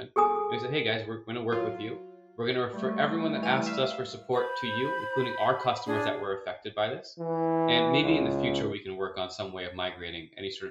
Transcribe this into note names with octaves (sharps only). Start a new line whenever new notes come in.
G#4 A4 G#5 D#6
F#3 F4
G3 A3
E3 F6 D#7
E5 F5 E6
C5 B5
D4 G#4
E3
C#2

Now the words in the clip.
And we said, hey guys, we're going to work with you. We're going to refer everyone that asks us for support to you, including our customers that were affected by this. And maybe in the future we can work on some way of migrating any sort